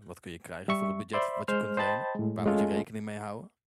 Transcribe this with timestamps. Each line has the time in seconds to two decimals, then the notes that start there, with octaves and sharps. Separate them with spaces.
0.68 G3 E5 C#6
1.13 C5 D5 E5 B5 C6
1.48 G#3 C5 F6
1.77 C5 D#5 G5 A5 B5 A6
2.15 A2 G#3
2.46 G#3 A3 C#4 F4 A4